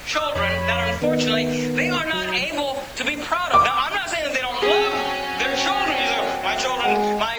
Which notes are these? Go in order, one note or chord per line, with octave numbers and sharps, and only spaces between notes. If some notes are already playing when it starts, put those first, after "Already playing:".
E6
F2 C#5 B5
D#3 B3
F#3
D6
F#3 C4 C#4 G#4
G#3 F#5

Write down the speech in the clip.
children that unfortunately they are not able to be proud of. Now, I'm not saying that they don't love their children. You know, my children, my,